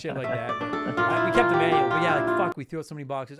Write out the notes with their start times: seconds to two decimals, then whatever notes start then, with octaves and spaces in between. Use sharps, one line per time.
0.24 A3 E5
0.49 D5
0.61 D4
0.73 A4
0.97 A#2 F4
1.10 F4
1.17 E4
1.35 A#2 F4
1.54 G4
1.71 A#2 G4
1.91 F4
2.01 F4
2.08 D4 E4
2.27 F4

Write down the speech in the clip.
shit like that. But I, we kept the manual. But yeah, like fuck, we threw out so many boxes.